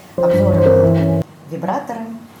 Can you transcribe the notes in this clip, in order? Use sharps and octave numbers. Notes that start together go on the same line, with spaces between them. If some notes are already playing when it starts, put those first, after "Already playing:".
F3 C5
G2
E3 C#5
C5
C4 A#4
E3
C#4